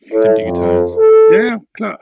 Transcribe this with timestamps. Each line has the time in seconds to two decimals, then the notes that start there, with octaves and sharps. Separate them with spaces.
0.13 E4 A4 C#5
0.45 F2
0.95 A4